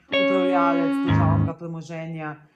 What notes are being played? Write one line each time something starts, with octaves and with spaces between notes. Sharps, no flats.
C#4 C#5
D#2 G#2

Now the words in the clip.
upravljalec državnega premoženja,